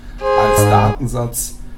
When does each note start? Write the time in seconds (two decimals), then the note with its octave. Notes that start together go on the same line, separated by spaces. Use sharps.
0.22 G#4 C5
0.58 G#2